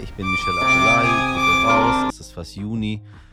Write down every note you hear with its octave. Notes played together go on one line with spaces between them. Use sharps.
D6
C3 G5
G#5 D#6
D6
C4 D4 A#4 C5